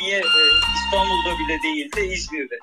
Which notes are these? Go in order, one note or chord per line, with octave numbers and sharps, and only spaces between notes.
F6
A#5